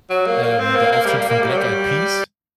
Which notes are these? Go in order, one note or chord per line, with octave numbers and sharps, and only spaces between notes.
F#3
A#3
A#3
C4
A#3
A#3
G3
A#3
A#3
G3
F#3
G3